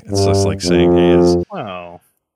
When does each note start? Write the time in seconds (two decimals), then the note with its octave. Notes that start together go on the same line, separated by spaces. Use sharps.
0.10 G2
0.64 F2